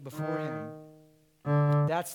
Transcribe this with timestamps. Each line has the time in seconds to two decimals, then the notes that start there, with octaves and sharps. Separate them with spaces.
0.15 D#3
1.46 D3